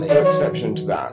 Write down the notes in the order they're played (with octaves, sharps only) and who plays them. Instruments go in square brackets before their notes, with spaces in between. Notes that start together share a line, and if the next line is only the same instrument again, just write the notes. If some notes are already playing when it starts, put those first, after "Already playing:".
Already playing: [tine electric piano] D#3 E3 D#4 E4
[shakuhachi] D5
[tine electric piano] F#3 F#4
[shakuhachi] C#5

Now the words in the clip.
There's no exception to that.